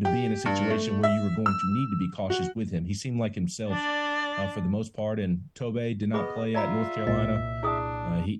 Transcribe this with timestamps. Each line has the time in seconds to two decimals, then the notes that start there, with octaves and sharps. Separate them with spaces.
0.05 G4
0.46 G2
0.70 A3
1.03 E5
1.46 E6
2.30 F#4
3.69 D4 D5
6.14 B3 G#4 B4 D#5 B5
6.55 F4 D5 E5 A#5 B5
7.07 C2 A#2 D#5
7.63 D4 E4 G#4 D#6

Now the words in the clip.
to be in a situation where you were going to need to be cautious with him. He seemed like himself uh, for the most part. And Tobe did not play at North Carolina. Uh, he